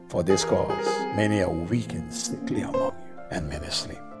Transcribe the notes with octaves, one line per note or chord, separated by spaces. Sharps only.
E3
G#4
A#4
G3
G#4
A#4
G#4
C4
E3
A#3
C#4
C5